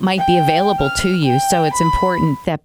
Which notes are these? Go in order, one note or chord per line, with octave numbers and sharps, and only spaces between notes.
G5
F6
G5
B5